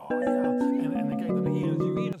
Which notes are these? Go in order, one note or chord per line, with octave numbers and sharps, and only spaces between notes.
B3 B4
C#5
B3 B4
B3 B4
C#4
A3
A3
F#3 F#4
D3 D4
E3 E4
F#3 F#4
F#3 F#4